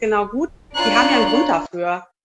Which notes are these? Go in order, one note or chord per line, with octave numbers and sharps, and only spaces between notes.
D4 F4 C#5 A#5 F#6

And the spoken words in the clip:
genau gut, die haben ja einen Grund dafür.